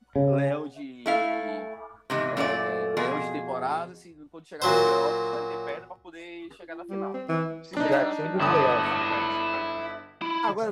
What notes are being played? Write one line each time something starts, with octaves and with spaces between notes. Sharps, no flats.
C#3
A3 E4 F5
E2 G#2 C3
F#2 A#2 A3 D5
F2 B2 G#4
A#2 F#3 C5
G3
C4
E3
D4 D#4
G1 D3 E4 A5 D#6
E4